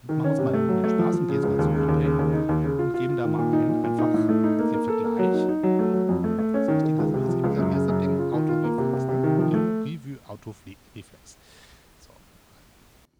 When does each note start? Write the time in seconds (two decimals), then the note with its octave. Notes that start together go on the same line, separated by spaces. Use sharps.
0.09 D#3
0.24 C#4
0.39 C3
0.53 A3
0.69 F#3
0.84 A3
0.99 F3
1.13 F3
1.29 C#3
1.43 C#2
1.59 D#2
1.74 C#3
1.88 D#2
2.04 C#3
2.19 D#2
2.33 D#4
2.49 D#2
2.64 C#3
2.79 F4
2.94 F4
3.09 F4
3.24 D#3
3.38 A#2
3.53 D#4
3.69 A#2
3.84 A#2
3.99 D#4
4.14 A2
4.29 A3
4.44 D#4
4.59 A#3
4.73 A#3
4.88 A4
5.04 A#3
5.19 F#3
5.34 D#4
5.49 D#4
5.63 F#3
5.79 A3
5.93 F#3
6.09 F2
6.24 A3
6.38 A3
6.54 C#4
6.68 D#3
6.83 D#3
6.99 C#2
7.14 C3
7.29 F3
7.44 C#2
7.58 F#2
7.74 C#3
7.88 F#2
8.04 C#3
8.19 F4
8.33 D#3
8.49 F4
8.64 A#3
8.78 C3
8.93 C3
9.09 C3
9.23 D#3
9.38 F3
9.54 A3